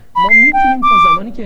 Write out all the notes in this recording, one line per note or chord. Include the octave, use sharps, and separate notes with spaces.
B5
C7
G5
D6